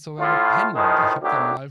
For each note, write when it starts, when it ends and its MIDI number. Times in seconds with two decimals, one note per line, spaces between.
0.19 0.68 45
0.19 0.68 65
0.74 1.13 45
0.74 1.13 51
0.74 1.13 53
0.74 1.13 56
1.22 1.53 32
1.22 1.53 38
1.22 1.53 54
1.22 1.53 67